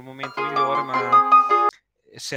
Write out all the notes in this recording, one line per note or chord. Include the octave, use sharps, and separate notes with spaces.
F6
A#3 F4 G#4 D#6
D6
C6
C4 F4 G#4 C6
D#6
D#6
D4 F4 G#4 D#6